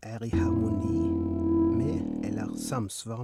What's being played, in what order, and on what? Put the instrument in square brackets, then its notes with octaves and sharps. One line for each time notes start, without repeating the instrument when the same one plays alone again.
[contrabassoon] D#1 [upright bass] F2 B3 [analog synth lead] E4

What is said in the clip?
er i harmoni med, eller samsvar